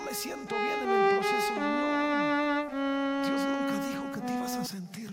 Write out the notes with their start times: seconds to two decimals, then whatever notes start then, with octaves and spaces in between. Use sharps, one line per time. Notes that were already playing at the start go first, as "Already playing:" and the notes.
Already playing: G#4
0.49 G#4
0.86 G4
1.23 G#4
1.60 D4
2.72 C#4
4.21 B3